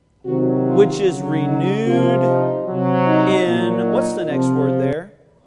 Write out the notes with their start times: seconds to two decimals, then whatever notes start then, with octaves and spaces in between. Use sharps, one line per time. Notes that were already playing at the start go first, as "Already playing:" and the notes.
0.25 C3 D#3 F#3 F#4
0.66 F4
1.06 C#3 F#3
1.46 D#4
1.86 C3 F3 F4
2.26 D#4
2.66 C3 F#3
3.07 D#4
3.47 A#2 F#3
3.87 D#4
4.27 C3 F3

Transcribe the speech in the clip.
which is renewed in, what's the next word there?